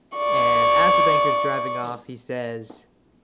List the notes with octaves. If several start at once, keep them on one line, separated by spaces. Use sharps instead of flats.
D5 C#6